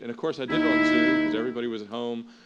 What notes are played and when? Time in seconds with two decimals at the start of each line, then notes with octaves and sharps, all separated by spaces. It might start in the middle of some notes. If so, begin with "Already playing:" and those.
0.49 D#2 D#4 E4